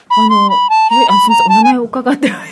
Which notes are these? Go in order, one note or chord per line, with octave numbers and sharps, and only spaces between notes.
B5
C6
B5
A5
A#5
B5
A#5
A5
G#5